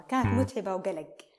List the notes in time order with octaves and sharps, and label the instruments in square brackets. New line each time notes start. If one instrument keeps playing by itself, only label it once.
[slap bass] G2